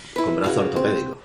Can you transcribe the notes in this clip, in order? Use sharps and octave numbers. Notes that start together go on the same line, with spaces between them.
E4 B4
C#3 F#4 F5
C4